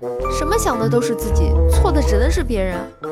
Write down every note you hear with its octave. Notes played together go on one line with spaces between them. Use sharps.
D6
C#3
A#4
D2
C2
A6